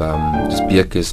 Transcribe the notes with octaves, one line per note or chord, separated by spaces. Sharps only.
G#5
A2 F#3 A3 D4 G5
F5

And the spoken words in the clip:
um, just Beatrice,